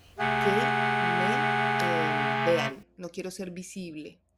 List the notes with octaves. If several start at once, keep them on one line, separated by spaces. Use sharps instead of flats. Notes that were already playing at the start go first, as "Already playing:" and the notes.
C3 A3 G#4 F#5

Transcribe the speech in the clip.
que me em, vean, no quiero ser visible,